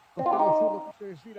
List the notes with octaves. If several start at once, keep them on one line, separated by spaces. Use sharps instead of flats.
C4
F4
G4
D#4